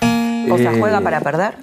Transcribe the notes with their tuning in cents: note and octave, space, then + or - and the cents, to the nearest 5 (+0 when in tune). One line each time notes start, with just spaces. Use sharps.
A#3 +0 G#5 +20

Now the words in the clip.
O sea, ¿juega eh, para perder?